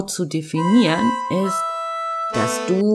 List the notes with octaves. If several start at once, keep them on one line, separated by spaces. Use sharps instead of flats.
C5 B5
E5
A3 B3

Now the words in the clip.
zu definieren, ist, dass du